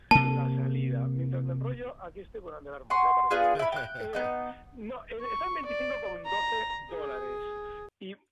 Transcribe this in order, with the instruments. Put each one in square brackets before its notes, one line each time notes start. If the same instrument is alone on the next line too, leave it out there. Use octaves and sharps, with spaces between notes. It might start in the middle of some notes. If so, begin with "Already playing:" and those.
[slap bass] C3 A#3 [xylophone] A5
[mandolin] F#5 G#5 C6 C#6
B3 D4 F4 G#4
E4 B5
G5 F#6
B3 D#4 G6
[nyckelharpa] C#6
D5
A#5
G#4